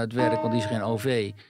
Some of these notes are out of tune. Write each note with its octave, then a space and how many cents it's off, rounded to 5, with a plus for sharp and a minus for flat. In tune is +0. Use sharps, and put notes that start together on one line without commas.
D#4 +0 A5 +35